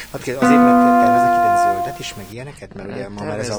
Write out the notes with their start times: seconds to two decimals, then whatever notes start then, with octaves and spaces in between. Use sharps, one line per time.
0.42 B3 F4